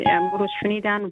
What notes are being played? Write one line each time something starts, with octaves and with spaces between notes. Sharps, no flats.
G#5